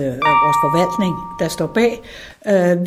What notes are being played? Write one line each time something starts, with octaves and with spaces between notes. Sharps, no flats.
A#5 D6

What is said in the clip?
øh, vores forvaltning, der står bag. Øh,